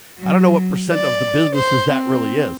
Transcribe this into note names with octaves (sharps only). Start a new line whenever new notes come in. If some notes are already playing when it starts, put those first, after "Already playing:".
F#3
D5
C5
C4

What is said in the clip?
I don't know what percent of the businesses that really is.